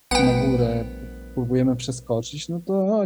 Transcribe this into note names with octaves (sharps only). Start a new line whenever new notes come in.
A#1 G3 A3 B3 F#5 G5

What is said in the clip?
na górę, próbujemy przeskoczyć, no to